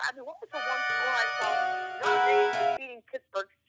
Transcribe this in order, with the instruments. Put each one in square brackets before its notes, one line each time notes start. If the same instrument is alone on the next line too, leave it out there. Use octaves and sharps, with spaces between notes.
[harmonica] D5 D#5 F#5
[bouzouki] A#4
F#4 F5
[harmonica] E4 A#4 B4 [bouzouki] F#4 G#4
[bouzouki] F4 E5 F5